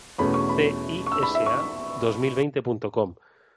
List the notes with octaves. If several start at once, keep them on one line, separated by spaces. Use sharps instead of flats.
E2 B2 A3 C#4 B5
C#6
B5
C#6
E6
B5
E5
C#6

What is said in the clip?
2020.com.